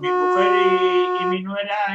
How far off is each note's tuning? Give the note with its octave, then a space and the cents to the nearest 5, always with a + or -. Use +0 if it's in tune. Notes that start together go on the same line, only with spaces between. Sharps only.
F#4 -30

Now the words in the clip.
mi mujer y, mi nuera